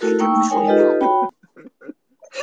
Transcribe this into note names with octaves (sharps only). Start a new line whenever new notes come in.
A3 E4 F#4 A4 A#4
A3 A#3 D#4 G5 C#6 E6
G#3 D#4 A#4 C#5 G5 G#5
D#4 F4 G4 A4 B4 D#5
F#4 C#5 G5 B5